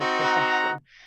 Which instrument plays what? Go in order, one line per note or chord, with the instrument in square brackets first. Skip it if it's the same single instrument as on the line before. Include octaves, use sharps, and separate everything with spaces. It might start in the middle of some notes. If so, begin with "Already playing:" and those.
Already playing: [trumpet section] C4 D#4 F#4
F#5 A#5